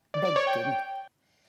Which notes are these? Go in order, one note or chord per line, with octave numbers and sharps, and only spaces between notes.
D5
D5
C#5
G5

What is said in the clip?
bænken,